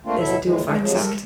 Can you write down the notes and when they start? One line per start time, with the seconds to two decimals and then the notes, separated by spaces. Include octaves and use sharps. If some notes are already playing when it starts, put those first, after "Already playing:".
0.05 A3 A#3 C4 D4 F4
0.19 B2 F#3 E4 A4 E5
0.44 A2 E3 G#3
0.66 F2 D4
0.81 C3 F3 F#3 G#3 G#4
1.00 A4 A#4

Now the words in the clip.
Altså, det var faktisk...